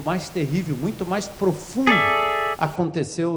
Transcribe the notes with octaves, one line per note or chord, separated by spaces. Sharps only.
G#4 A4 D5 E5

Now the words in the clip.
mais terrível, muito mais profundo aconteceu